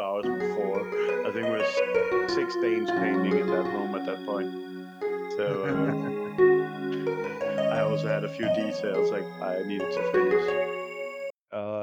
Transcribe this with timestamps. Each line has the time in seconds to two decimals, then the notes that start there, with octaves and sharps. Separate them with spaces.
0.23 F#3 B3 F#4
0.40 G#4
0.75 A#4
0.92 G#4
1.09 B4
1.43 D#5
1.60 C#5
1.77 B4
1.95 A#4
2.12 F#4
2.29 F4
2.88 F4
2.96 F#3 C#4 F#4
3.14 F#4
3.31 G#4
3.48 F4
3.65 F#4
5.02 G#4
5.69 D#3 G#3 C#4
6.38 F#4
7.07 A#4
7.24 B4
7.41 C#5
7.58 D#5
7.75 C#5
8.09 C#5
8.43 F3 B3 D#5
8.60 C#5
8.94 G#4
9.80 C#5
9.97 B4
10.14 F#4
10.31 G#4
10.48 C#5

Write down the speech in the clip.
hours before. I think was six Danes painting in that room at that point. So uh, I also had a few details like I needed to finish. Oh,